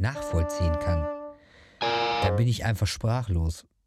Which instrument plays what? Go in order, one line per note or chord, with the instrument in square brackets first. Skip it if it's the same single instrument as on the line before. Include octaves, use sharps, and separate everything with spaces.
[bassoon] D4
[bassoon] A#2 [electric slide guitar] A#4 F5 G#5
[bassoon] G#2